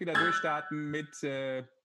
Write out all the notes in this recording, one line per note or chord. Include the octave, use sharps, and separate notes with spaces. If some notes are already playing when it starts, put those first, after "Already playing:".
E6 F#6 G#6 A6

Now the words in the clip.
wieder durchstarten mit äh,